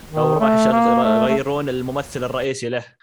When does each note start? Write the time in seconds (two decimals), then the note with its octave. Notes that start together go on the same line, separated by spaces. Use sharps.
0.09 D#3
0.40 A3
0.72 A#3
1.03 A3
1.28 A3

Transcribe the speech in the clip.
أو راح يغيرون الممثل الرئيسي له